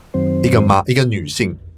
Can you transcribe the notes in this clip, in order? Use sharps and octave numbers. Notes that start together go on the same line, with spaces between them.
F#2 D#3 F#3 C4 C5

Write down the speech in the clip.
一个妈，一个女性，